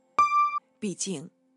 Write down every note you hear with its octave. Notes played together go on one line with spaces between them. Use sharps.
D6